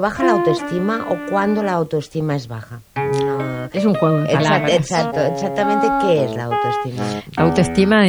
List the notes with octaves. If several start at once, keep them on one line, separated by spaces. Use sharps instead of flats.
F4
D4
C#3
D#4
D5
D#5
A3
A#3
C#3
C#4
A2
G#4
G#2
E2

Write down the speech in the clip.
baja la autoestima o cuando la autoestima es baja. No. Es un juego de palabras. Exacto, exactamente qué es la autoestima. La autoestima